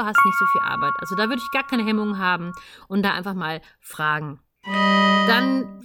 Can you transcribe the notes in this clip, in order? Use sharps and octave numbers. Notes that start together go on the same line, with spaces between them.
C#6 F6
G3 D#5 B5